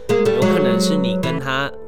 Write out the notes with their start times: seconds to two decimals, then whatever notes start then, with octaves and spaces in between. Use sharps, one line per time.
0.09 G#3 A#3
0.25 G3 A3
0.42 F#3 G#3
1.23 E3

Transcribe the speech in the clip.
有可能是你跟他